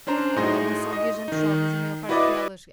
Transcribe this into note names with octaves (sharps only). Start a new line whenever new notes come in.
C#4 D4 C5 A#5
A2 D#4 F#4 G#4 C6 A#6
D#5
D#3 D#4
E4 F#4 B4 D5 D#5 D6